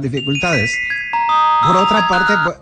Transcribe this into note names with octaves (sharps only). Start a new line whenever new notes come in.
F7
D#7
B6
C7
G#6
A#5
D#6
E6
F7
G#6
F#6
F6